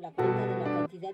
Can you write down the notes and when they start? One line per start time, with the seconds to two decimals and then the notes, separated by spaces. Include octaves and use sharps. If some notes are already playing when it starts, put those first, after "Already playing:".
0.18 B2 G3 F#4 A4
0.65 D4